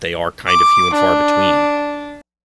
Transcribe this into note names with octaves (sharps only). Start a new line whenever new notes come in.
D6
D4